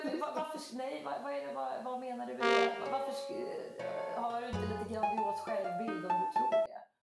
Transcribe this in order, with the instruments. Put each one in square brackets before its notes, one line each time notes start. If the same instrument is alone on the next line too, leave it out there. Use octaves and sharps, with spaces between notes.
[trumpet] A#3 [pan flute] G4
[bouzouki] C#4
F3 F#3 A3
A#4
[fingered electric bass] F#2 [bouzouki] F4 G#4 B4
[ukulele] G#5
A5
D5
F5
D#4
A5
A5
E5